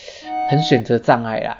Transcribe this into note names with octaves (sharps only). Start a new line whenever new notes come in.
D#4 F#5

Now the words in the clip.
很选择障碍啦。